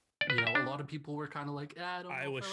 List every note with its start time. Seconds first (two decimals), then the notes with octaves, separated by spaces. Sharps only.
0.21 D5
0.30 B4
0.38 A#4
0.47 E5
0.55 D4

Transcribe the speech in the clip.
you know, a lot of people were kind of like, eh, I, I was I